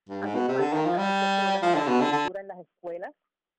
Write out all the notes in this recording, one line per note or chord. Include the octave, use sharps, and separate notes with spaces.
G2
G#2
B2
C3
D3
D#3
F3
G3
F3
D3
B2
D3
D3